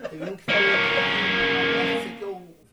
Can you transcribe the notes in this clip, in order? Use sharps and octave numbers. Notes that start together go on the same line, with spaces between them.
A#3 C#4